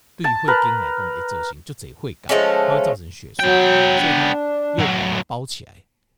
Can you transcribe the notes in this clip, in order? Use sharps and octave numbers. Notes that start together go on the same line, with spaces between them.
A5
A#4 B4
F3 G#3 A3 C#4
F#3 B3 G5
D4
A2 F#3